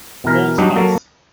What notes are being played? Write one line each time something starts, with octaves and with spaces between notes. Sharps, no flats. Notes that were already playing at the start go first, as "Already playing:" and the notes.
B2 E3 A#4
F#3 G3 D4 D#4
F#3 A#3 A4